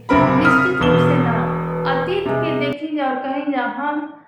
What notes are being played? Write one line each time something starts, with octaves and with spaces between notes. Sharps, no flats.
F#1 C3 C4 A#4 B5
D#6 F6 B6
E1 B2 E7 G7
C3 G#3